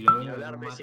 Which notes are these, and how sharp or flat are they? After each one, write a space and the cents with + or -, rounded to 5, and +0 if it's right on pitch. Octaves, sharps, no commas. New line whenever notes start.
E6 +15